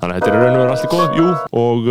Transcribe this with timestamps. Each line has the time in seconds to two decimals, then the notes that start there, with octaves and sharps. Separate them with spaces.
0.21 A#3 D#4 B4
0.31 A#4
0.41 B4
0.98 C#5
1.18 E5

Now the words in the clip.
að þetta er raun og veru allt í góð, jú, og